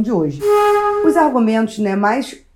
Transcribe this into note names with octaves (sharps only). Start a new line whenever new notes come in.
G#4